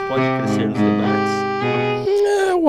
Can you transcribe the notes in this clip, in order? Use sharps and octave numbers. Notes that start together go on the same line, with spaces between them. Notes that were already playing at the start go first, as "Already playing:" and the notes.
Already playing: G4
C3
G#2
G#2
G4
B2 G#4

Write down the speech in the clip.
pode crescer nos debates? Eu